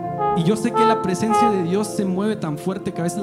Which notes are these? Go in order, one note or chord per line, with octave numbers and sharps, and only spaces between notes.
G#4
A4
G#4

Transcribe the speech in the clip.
y yo sé que la presencia de Dios se mueve tan fuerte que a veces